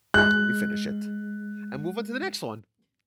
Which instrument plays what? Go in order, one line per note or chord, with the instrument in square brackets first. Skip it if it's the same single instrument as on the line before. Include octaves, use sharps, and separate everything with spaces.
[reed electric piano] G#3 [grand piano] F#6